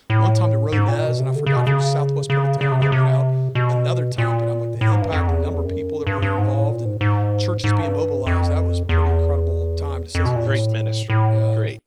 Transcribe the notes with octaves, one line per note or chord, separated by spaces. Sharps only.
A2
G#2
A#2
B2
C3
D3
C#3
B2
C#3
C#3
C#3
C3
C#3
C3
B2
A#2
A2
G#2
G2
F2
E2
F2
E2
F#2
G2
G2
G#2
A2
A#2
G#2
G#2
G#2
G2
F2
E2
F2
B2
A#2
A2
A2